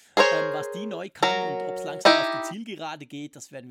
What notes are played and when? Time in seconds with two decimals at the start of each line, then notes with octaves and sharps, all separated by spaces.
0.17 G#4 A#4 C5 C#5
1.23 F#3 A#4
2.05 D#4 E4 G4 D#5